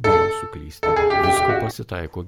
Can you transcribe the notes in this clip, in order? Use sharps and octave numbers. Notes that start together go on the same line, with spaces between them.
A4
A4
G#4
G4
G4
G4
F#4